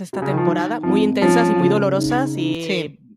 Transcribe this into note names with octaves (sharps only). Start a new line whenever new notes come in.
C3
C#3
D#3
F3
D#3 F#3
G#1 F3
F3 C#4
C#3
D#4
D#4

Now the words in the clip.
esta temporada, muy intensas y muy dolorosas y